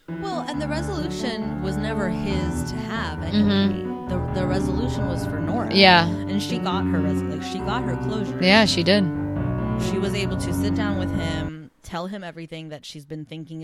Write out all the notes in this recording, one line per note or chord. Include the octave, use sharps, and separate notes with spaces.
E3
B3
D2
D3
F#3
A3
D2
D3
A3
D2
E2
B2
A3
E2
G1
G2
F#3
B3
E1
D2
C3
E1
A1
G2
E3
A3
G1
G2
D3
F#3
F#2
F#3
C4
F#4
C2
B2
G3
C4
G1
G2
D3
G1
B1
A2
F#3
B1
F#1
F#2
E3
F#1
F#1